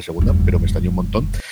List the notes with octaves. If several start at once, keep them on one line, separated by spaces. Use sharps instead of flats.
E1 F#2